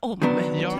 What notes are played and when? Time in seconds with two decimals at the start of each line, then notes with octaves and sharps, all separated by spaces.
0.22 D#3 F#3 B3 D4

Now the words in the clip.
om och Ja, jag